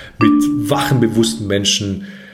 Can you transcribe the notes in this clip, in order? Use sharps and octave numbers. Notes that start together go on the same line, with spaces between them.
D4
G#5